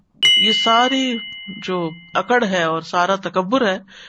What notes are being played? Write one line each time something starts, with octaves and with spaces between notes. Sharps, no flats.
C7 F#7